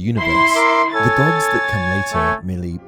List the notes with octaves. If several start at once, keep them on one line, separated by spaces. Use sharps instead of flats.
E4 C6
A#4 E5 D6
A4 C#5 G#5 A6
A3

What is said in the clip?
universe. The gods that come later merely